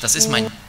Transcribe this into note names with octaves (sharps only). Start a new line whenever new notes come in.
A3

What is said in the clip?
das ist mein,